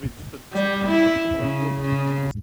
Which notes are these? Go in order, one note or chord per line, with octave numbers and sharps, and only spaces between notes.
G3
E4
C#3
C#3